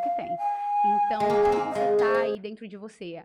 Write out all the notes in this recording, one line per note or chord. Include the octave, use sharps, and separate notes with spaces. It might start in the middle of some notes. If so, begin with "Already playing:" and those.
Already playing: F5
G#5
G#3
A#3
C4
A#3
D#5
G#3 F5
G#4
C5
G#4